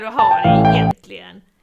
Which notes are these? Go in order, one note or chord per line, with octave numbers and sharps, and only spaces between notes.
A5
G5
A1 A2 E3 F5
G5
G5